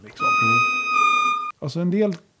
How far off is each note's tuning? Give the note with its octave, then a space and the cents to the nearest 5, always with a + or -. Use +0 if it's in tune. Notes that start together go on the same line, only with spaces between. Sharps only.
D#6 +5
D#6 -40